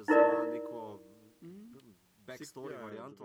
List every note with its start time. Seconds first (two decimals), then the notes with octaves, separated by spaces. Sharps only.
0.08 D#4 E4 A#4 D5